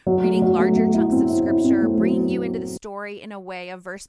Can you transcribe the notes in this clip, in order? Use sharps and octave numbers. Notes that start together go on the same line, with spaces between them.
F#3
A3
F#3
A3
A3
E4
C4
E4
E4
C4
A3
F#3